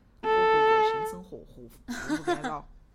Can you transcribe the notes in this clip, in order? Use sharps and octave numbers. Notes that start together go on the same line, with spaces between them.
A4